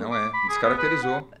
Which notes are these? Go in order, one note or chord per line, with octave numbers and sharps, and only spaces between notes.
D6
B5
G#4
B3
B4
F#5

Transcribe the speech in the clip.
Não é. Descaracterizou.